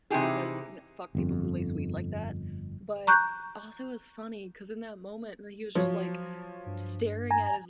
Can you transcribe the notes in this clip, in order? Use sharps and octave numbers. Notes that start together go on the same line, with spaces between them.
C3 E3 D#4 G4 G#4
G1 F2
A#5 C#6 F#6 G6
F3 F#3 C#5
G2
G#5 A#5